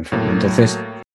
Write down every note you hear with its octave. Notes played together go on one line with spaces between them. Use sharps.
A2 F#3 A#3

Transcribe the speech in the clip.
enferma. Entonces,